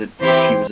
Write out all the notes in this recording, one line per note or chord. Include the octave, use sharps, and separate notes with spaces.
E3 C4 E4 G4 C5